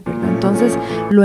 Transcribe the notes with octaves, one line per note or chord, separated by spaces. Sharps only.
A#2
F3 A3 C#4
A#2
F3 A3 C#4
A1
E3 A3